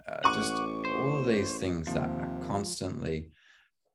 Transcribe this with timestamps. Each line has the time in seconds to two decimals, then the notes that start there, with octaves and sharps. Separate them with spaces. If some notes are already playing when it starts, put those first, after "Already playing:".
0.24 A1 F#5 C#6 D6 D#7
0.85 C5
1.87 D#2 C3 F3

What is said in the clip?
uh, just all of these things that are constantly